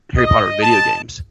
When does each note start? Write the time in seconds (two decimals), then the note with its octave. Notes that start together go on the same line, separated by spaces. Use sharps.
0.16 D#5
0.61 A5